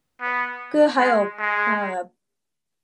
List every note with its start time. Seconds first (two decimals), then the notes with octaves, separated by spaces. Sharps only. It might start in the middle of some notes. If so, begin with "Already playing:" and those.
0.21 B3
0.99 G#3
1.38 G#3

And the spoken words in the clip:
歌还有呃